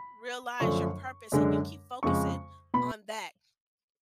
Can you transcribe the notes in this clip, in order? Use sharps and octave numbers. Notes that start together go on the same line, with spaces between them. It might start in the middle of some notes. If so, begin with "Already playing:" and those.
Already playing: B5
F#2 D3 F3 A3 D4 C#6
F#2 D3 G#3 D4
F2 C#3 G#3 C#6
B2 B5